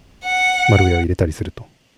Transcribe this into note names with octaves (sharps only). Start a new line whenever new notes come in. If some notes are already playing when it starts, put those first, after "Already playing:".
F#5